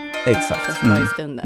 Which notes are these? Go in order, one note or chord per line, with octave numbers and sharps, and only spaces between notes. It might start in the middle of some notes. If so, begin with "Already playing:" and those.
Already playing: D4
F4 D#5
D4 G5
A#3 F6
G6
A#3 G6
F6
A#3 G6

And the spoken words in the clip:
Vad som Exakt. känns bra Mm. i stunden.